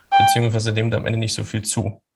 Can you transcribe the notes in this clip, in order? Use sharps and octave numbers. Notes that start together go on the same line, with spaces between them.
G5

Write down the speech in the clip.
beziehungsweise nehmt am Ende nicht so viel zu.